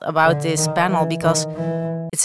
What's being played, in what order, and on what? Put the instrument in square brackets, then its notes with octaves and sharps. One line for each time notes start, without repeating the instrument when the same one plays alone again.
[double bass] D3
D#3
E3
D#3
E3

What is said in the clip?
about this panel because it's